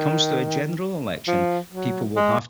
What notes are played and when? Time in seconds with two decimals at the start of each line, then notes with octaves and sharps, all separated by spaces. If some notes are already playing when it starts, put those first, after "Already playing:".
Already playing: D#3
1.28 F3
1.72 F#3
2.17 G#3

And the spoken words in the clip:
comes to a general election, people will have